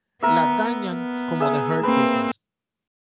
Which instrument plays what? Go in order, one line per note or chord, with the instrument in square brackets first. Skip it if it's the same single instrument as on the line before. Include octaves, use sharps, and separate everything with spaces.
[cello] B3 [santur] A#4 E5
[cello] B3
[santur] G#4 E5
[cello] A#3 C4 [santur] B4